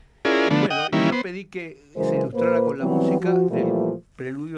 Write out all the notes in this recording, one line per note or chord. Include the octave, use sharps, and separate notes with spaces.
C#4 E4 F4 G#4 A#4 D5
D3 F3 A3 B3 D4
D#5 F#5 G5 D#6
D#3 E3 G3 A#3 C#4 E4
B3 C5
C#3 E3 F#3 G#3 A#4 C5
A#2 A#3 B4 C5
E3 F#3 G3 B3 C4
F3 F#4
A#2 E3 F3 G3 A3 A#3